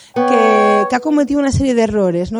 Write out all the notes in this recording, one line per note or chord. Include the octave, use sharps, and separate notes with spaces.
B3 C#5 G5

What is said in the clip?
que, ha cometido una serie de errores ¿no?